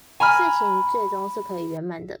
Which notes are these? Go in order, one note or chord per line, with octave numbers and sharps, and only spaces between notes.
G#5 A#5 B5 F6